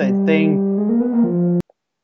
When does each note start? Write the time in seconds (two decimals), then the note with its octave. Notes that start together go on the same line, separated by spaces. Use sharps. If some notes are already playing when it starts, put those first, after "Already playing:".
Already playing: G3
0.78 G#3
0.89 A#3
1.00 B3
1.13 A#3
1.24 F3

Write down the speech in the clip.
I think